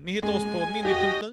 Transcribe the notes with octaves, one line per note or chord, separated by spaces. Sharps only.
G#3 G#5
F#4 G4 D#5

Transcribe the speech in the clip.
ni hittar oss på mindy.nu,